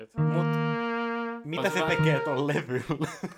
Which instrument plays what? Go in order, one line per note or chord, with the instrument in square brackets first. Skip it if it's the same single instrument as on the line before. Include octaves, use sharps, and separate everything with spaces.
[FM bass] D#3 [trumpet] A#3
[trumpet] A#4
[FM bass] F3
D#3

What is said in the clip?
mutta mitä on se, se vähän... tekee ton levyllä?